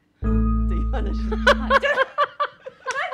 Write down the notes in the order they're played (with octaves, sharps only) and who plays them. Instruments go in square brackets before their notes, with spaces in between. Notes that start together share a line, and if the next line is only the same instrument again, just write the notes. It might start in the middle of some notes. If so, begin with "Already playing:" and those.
[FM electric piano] A1 A3 D#6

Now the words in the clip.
ていう話はい、ちょ